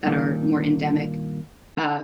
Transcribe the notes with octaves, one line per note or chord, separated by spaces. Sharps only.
G2 A#2 D3 D#3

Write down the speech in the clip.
that are more endemic, uh,